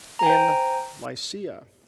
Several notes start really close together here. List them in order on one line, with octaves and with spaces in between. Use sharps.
A#5 G#5 G5 C5